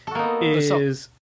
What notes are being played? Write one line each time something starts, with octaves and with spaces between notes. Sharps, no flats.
A#3 B3 D#4 F#4 A4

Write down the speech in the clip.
is